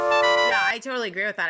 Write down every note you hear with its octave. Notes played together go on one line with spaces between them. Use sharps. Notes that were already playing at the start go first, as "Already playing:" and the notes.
Already playing: F4 A4 D5
A5
B5
B5
G5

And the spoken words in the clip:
Yeah, I totally agree with that.